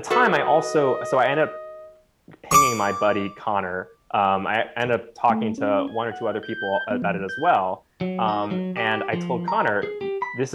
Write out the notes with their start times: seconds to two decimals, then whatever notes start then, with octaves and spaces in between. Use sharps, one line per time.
0.10 F#4 A4 B4 D#5
2.51 C#6 D6
5.30 A3
5.58 C#4
5.87 G#5
6.11 F#5
6.43 G6
6.91 B3
7.02 F3
7.29 G6
8.01 F#3
8.28 D#4
8.51 F#3
8.77 G4
9.13 F3
9.48 A#5
9.83 G#4
10.01 G4
10.22 B5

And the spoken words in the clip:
time, I also, so I ended up pinging my buddy Connor. Um, I ended up talking to one or two other people about it as well. Um, and I told Connor, this